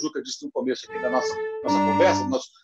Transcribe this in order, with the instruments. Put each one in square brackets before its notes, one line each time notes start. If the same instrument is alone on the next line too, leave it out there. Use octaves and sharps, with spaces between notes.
[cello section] A4
[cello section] G2 D4 [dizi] A#5